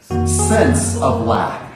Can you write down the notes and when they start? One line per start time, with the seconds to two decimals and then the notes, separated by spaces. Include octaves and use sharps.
0.10 F2 D#3 A#3 F#4
0.39 G#4
0.67 F#2 F3 A#3
0.96 A#4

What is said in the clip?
Sense of lack.